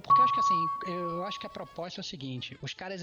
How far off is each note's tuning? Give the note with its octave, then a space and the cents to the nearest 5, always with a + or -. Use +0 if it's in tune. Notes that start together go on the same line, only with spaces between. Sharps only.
C#6 +15